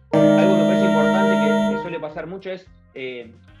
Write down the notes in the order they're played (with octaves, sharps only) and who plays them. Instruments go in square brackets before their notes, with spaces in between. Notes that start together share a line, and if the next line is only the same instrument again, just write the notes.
[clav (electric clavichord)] D#3 [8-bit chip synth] G#3 E5 [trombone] A#4 [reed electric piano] D5